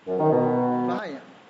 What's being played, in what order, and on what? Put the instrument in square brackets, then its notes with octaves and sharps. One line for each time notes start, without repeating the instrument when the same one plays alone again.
[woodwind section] F#2
D#3
B2